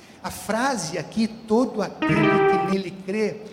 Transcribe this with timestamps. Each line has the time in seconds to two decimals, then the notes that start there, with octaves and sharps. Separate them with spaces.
2.02 D#4
2.09 D#3
2.16 E4
2.23 G4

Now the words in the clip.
A frase aqui, todo aquele que nele crê,